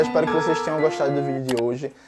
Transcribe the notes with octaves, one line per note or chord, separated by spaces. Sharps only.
B3 A5
A4 A#4 A5 D6 G#6
F4 B6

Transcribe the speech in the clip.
Espero que vocês tenham gostado do vídeo de hoje.